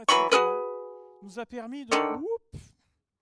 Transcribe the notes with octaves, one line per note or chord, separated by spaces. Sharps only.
E3 F#3 B5 C#6
F#4 G#4 A#4 B4
D3 D#3 C#5